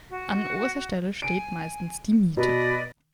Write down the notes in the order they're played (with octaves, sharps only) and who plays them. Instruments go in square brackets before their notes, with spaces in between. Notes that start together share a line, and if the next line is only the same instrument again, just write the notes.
[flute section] F#4
[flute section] G#5 [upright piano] D7
[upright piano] B2 [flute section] B4 D5 D#5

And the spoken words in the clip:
An oberster Stelle steht meistens die Miete.